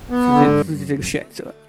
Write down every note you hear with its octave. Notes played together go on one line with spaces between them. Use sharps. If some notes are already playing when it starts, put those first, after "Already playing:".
B3
D3